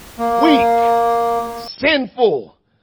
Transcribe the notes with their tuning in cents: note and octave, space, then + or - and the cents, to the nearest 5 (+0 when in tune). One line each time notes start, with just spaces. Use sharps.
A#3 +0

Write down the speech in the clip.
weak, sinful,